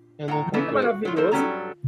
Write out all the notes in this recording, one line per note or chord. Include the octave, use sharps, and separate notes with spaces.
A2 F#5 A#5
C#3 E3 A3 B3
F#4
F#3 F4
F3 A#3 A4 C5
G2 F#3 G3 C#4 A4 A#5